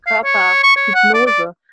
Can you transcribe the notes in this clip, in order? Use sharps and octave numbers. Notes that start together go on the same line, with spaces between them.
F5
C#5
C#6
C#5
F#5
D5
D5